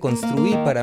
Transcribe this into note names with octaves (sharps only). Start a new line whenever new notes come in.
A#3
A#3
A#3
D#3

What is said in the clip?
construí para